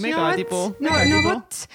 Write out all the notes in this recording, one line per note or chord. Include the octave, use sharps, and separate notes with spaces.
A#4
B1 F#2 G#5 B6 D7